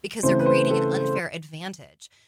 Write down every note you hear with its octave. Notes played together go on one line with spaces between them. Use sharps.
C#3 E3 A3 C4 C5
B4
C5
A4